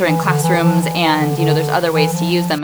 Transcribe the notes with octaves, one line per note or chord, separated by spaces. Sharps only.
E3
D3
E3
F3
E3
E3
D3
D3
D3
E3
F3
F3